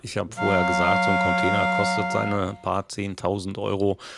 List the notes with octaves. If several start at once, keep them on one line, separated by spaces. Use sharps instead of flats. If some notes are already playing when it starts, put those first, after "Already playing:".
F#3 F5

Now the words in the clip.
Ich habe vorher gesagt, so ein Container kostet seine paar 10.000 Euro.